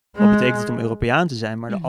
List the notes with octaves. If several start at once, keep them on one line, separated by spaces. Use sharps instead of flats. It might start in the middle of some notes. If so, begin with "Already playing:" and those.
G#3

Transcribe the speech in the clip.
wat betekent het om Europeaan te zijn. Maar aan de Mhm.